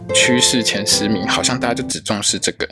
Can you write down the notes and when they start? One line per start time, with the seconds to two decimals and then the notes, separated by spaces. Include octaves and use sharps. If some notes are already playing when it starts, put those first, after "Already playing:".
Already playing: A2 F3
0.09 A4 C5
0.91 D2 C3 E3 G3 C4 G4 B4